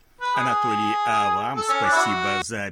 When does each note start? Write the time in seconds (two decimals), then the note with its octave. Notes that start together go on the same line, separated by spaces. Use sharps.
0.21 B4
0.35 G#4
1.57 A4
1.69 C#4
1.83 D4
1.92 E4
1.96 F#4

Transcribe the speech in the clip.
Анатолий, а вам спасибо за